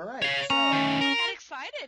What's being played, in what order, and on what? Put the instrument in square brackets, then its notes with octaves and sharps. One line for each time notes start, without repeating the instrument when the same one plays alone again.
[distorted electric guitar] C#5 F5
[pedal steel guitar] C#4 [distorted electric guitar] A#5
[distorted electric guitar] D#3 A3
A#4